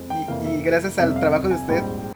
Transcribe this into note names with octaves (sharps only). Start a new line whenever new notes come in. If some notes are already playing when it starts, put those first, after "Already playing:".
Already playing: F2 G#3 C4
G5
F2 C3 E3 A#3 F5
E5
G1 F2 C3 E5
F5
G#5
A#1 G#2 G3 C4 G5